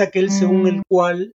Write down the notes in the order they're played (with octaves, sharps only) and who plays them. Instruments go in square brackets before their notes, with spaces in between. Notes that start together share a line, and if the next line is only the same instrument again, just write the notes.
[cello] G3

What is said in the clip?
aquel según el cual